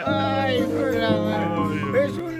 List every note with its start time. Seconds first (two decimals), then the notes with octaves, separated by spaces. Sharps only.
0.06 G#1 G#2 G3 D#5
0.24 D#5
0.32 C#5
0.57 G#1 G2 D#3 C5
0.70 A#4
0.82 C5
0.95 C5
1.07 G#2 F3 G#3 C5
1.33 G#5
1.57 A#1 G#2 G3 C6
1.83 C#6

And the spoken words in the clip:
Ay, por la madre. Ay, ay, Es un...